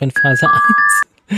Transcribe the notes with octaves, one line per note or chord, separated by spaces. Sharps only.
G#6
D6
G#6
A6